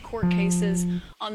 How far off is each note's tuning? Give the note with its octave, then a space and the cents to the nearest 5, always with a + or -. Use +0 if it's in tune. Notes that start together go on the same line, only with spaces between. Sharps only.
F3 +20